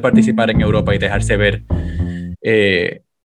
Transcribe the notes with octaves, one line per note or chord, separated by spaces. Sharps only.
A3
E1 B1 F2 C#3
A1
D#1 F2 E3
F2